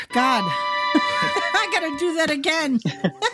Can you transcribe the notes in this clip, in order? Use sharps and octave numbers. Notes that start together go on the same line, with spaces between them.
D5 B5